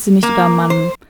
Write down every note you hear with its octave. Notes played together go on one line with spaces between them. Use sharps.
A#3
C5